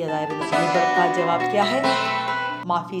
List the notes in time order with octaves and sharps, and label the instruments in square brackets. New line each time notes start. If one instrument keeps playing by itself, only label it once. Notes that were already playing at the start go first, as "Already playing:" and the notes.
[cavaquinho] A5
G4
[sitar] E4
[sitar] B3 D4 [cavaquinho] E5
[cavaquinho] F#4
F#4
C5
F#4
E5
[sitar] A3 C4 [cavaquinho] B4
[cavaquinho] B4
B4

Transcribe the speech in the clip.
അതായിരുന്നു. ബീർബൽ കാ ജവാബ് ക്യാ ഹെ? മാഫി